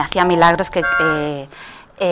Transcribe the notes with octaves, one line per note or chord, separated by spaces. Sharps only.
F5 A5 A#5
C#5 F5 G6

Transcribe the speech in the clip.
hacía milagros que, eh,